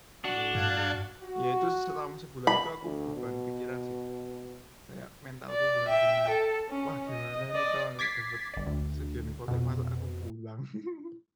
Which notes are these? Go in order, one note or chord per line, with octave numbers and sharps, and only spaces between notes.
D4 F#4
G2 F5 F#6 G#6
F#4
B5
D2
B2
D5
E5 G5
A4
C#4
D#5
D5 D#5
D6 G#6 A6 B6 C7
G1 D5
D2
F2 B2